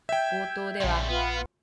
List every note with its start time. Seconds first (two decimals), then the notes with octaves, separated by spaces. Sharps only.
0.09 E5 G5 G6 G#6
0.80 A#1 C#3 G3 C6
1.09 B3 F4 B4 F#5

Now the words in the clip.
冒頭では